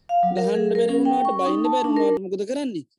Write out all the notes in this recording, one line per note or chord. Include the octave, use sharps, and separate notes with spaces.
F5
F#3
A#4
G#4
A#4
C#4
G5
C#6
D#4
A5
D4
A#4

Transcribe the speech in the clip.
ගහන්ඩ බැරි වුණට බයින්ඩ බැරි වුණට මොකද කරන්නේ?